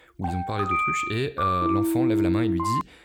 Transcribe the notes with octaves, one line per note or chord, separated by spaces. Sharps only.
G5
D#6
D7
D6
E4
E4
C6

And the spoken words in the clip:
où ils ont parlé d'autruche, et l'enfant lève la main et lui dit